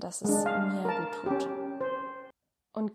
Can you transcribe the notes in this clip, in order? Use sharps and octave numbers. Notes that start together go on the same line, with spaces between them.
G#3 D4
F5
A#4 A5
C#4 G4
C5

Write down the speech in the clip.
dass es mir gut tut. Und